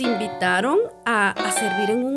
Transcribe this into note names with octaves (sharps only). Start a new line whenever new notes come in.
F#3 D4 F4
A3 D#4 F#4
F#3 G5 A5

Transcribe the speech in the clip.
invitaron a, a servir en un